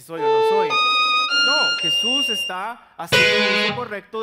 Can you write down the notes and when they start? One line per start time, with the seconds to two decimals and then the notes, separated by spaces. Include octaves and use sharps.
0.20 A4
0.72 D#6
1.31 F6
1.81 F7
3.13 G#3 B4